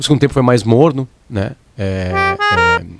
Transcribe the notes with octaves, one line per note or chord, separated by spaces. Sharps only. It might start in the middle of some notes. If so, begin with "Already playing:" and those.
G4
G#4
A#4